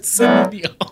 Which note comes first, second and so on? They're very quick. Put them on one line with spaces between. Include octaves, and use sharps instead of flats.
G3 B3 D3 E3 F#3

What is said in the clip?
Se midió.